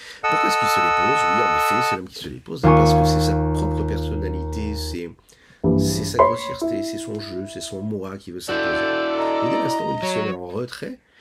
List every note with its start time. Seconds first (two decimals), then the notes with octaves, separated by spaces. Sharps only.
0.24 A4 D#5 F#5 E6
2.63 D#2 F4 G#5 C#6
5.63 A#1 G2 E3
6.19 C#5 B5 C6
6.61 E4
8.49 E4 F#4 A4 D5 G6
9.18 D#5 A#5
10.03 F#3 C#5